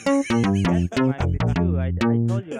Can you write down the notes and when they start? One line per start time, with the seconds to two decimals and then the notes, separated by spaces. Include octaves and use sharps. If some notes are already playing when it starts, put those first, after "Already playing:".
0.06 C#4
0.30 A#2
0.44 G2
0.65 F2
0.97 C3
1.20 F1
1.40 A#1
1.56 F2
2.01 A#2